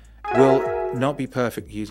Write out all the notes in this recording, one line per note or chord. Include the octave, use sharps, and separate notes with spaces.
F#4 G#4 A#4 E5 G#5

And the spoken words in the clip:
will not be perfect